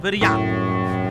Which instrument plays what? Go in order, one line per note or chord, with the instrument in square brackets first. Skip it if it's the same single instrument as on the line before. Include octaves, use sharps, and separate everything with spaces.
[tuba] F#2 [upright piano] A2